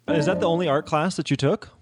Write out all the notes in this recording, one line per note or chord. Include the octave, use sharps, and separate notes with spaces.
D4
D#4
F3